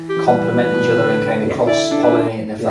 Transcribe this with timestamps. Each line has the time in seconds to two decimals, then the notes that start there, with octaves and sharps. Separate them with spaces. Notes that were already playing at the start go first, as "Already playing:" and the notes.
Already playing: E3
0.09 G4
0.16 E3
0.27 G3 B4
0.50 E3
0.73 B2
0.97 D3
1.67 E4 D5
1.91 D4 A4
2.03 B4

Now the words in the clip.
complement each other and kind of Yeah. cross pollinating, if Yeah.